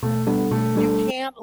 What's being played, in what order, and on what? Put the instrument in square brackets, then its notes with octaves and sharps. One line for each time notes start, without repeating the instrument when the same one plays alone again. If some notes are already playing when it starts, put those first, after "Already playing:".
[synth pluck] B2 [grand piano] A3
[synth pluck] G3 D4 A4 [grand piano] B3
[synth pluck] B2 [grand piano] A3
[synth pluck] G3 D4 A4